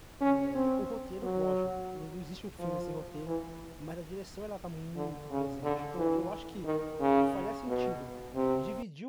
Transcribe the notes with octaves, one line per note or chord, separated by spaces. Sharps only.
C#4
C4
F#3
F3
E3
D3
C#3
D3
E3
D#3
C#3
B2
C3